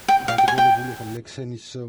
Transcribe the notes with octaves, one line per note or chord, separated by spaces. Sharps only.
G5
F5
G5
G#5
G5